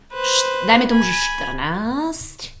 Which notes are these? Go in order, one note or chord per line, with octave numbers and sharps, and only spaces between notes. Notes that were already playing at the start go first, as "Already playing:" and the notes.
B4 C5
G#5 B5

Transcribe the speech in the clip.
š- dajme tomu, že 14.